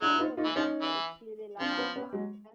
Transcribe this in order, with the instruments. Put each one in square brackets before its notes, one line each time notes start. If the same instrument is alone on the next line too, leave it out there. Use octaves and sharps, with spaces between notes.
[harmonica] F#3 [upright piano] D4 E4
[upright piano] E4
D#4 F4
D#4 F4
[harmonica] E3
[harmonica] F3 [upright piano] C#4 D#4
[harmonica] E3
[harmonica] F3 [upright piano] C4 D4
[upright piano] B3 C#4
B3 C#4
F#3 G#3